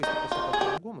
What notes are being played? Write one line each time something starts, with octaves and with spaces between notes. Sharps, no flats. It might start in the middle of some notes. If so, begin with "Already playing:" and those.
D#4
F4
G#4
G4